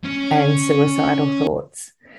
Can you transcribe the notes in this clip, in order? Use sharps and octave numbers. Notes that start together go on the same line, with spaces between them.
C#4